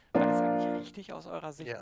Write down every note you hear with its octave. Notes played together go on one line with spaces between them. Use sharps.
F3 A#3 D4 F4